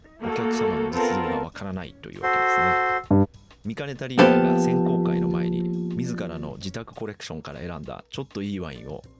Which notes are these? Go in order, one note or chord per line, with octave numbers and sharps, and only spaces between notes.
A3 A#3 F#4 A4
B3 C4 F4 A4 A#4 A5
F#4 A4 C5
G2
F3 A#3 B3 G4 A4